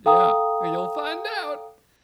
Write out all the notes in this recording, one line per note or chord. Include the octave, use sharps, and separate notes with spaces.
A4 F5 G5 A#5 D#6